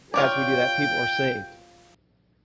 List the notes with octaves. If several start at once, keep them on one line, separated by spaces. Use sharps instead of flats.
F4 C#5 D5 G5